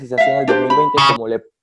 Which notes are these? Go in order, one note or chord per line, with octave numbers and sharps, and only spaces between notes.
E5 F5
D4 G4 C5
B5
C#3